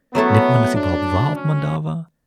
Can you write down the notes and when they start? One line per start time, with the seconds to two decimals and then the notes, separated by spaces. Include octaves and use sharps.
0.14 F#3 A3 B3 E4 A4
0.75 D4
1.35 C#4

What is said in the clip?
Nimmt man das überhaupt wahr, ob man da war?